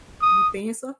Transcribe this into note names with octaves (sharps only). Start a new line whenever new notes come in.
D#6